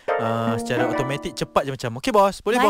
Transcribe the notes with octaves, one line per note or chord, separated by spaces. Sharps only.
A4 A#4 C5 D5 D#5 F5
A#5
A#3
D#4 F4 E5 F#5 G5
D5 B5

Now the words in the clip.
uh, secara automatik cepat je macam Okay bos Boleh Baik.